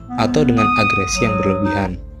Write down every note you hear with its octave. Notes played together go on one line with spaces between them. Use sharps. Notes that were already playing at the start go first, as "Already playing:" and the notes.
B3
D#6
F#3
D#4